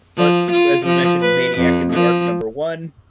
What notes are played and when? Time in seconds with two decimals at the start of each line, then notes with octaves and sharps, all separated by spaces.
0.17 F3
0.51 F4
0.85 F3
1.21 B4
1.58 F2
1.93 F3